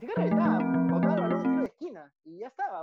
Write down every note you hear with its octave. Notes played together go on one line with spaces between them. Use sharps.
F3
A3
F3
C4
F3
F3
A3
F4
A3
C4